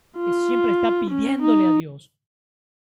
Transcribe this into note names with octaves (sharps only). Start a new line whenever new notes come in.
F4
C#4
D#4